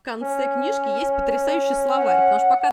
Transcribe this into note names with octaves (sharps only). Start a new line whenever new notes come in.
C#4
F#5